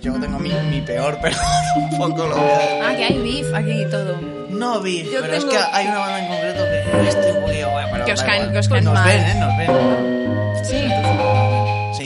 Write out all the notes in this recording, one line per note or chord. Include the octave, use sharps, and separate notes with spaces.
B3
G#3
G3
F3
D#3 D5
D#3
F5
D#3
D#3
C3
D3 G#5
G5
D#5
G4
D3 G#4
D#3 B4
D5
C5
C5
G#4
D3
G#4
B4
G#5
G5
G#5
G5
G#2 F5
D#5
G2 D5
G2
F2
G#2
G2
G2 D5
F5
D#5
G2 D5
G#2
F5
G#5
G5
G5
G#2 F5
G5
C3 F5
D5
B2 D#5
G#2
C5
G#2 D5
G5
G2
G#2 G5
G2
G#2 G#5
G5
G#5
G#5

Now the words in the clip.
yo tengo mi, mi peor, pero tampoco lo voy a decir. Ah, que hay beef aquí y todo. No Yo pero es que hay una banda en concreto que ah, estoy un poquillo... Bueno, pero Que os da caen- igual. que os caen Nos mal. ven, ¿eh? Nos ven. Ah, Sí. entonces... Nos ven. Sí,